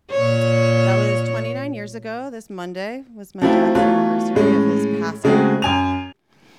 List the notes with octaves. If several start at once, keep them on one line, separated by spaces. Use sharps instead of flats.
A#2 C#5
F3 F#3 A3 C4 E4
E3 F#3 A3 B3 F4 C#5
A2 G#3 C#4
C#3 G#3 A3 C4 F#4 G#4
F#2 G#5 F7